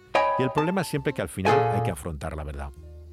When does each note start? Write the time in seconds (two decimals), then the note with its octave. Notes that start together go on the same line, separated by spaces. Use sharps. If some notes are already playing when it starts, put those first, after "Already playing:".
0.15 C#5 D#5 G5 G#5 B5
0.58 A5
1.46 A#2 G#4 A4 G#5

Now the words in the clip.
Y el problema es siempre que al final hay que afrontar la verdad.